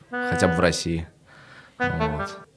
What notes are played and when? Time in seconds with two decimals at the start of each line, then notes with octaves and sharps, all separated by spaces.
0.13 B3
1.81 B3
2.00 A3
2.19 G3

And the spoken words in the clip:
хотя бы в России. Вот.